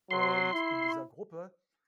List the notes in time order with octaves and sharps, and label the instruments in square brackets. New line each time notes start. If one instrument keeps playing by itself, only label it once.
[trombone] F#3 [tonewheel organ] C6
[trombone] E4